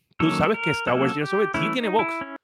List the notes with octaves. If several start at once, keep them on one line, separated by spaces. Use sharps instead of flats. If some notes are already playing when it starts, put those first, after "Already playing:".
D#3 F#3 A#3 C#4 A4
A#4
F#3 A#3 C#4 A4
G4
E3 A3 C#4 E4
D#4
E4
C#4